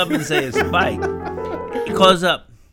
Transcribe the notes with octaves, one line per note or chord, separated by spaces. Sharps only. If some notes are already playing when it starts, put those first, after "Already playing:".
Already playing: C#3 A3
F1 F2 C3 E3 G4 A4
F#4 G#4
G4 A4
F#4 G#4
A4 B4
A4 B4
G#4 A#4
G#2 F3 A3 C#4 G4 A4